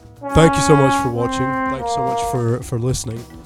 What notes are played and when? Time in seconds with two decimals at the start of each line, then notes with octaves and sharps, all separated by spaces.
0.24 C#4
1.16 C4
1.77 A#3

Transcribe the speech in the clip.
thank you so much for watching. Thank you so much for for listening.